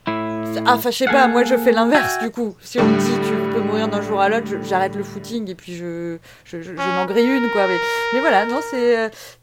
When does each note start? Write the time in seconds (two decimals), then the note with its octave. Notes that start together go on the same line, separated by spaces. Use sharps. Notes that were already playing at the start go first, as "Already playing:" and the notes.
0.07 A2 E4
1.07 A#3 G#4 A4 F5 F#5
1.95 F#4 E5 G5 G#5
2.78 A2 D3 G3 A3
6.79 C#4
7.09 A#4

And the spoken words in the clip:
Ah, enfin, je sais pas, moi je fais l'inverse du coup. Si on me dit tu peux mourir d'un jour à l'autre, j'arrête le footing et puis je, je, m'en grille une quoi. Mais, mais voilà, non, c'est. Euh,